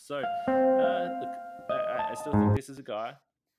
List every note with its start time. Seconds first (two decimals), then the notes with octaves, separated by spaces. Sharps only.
0.23 F5
0.48 C4
0.84 F5
1.69 D#5
1.99 A5
2.33 G#2